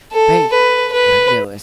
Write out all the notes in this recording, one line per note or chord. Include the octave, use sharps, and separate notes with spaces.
A4
B4
B4